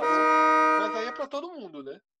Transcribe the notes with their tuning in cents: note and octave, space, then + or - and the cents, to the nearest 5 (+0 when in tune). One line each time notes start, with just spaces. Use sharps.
D#4 +0 A#4 +40 E5 +0